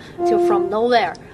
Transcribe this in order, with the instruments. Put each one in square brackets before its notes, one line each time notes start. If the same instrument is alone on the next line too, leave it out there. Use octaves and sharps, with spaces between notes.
[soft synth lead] F4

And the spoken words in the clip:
就 from nowhere，